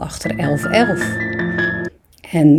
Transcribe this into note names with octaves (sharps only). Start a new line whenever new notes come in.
A2 B6
A6
F3 F6
G#6
A2 A6
B6
F3 A6
G#6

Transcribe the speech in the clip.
achter 1111. En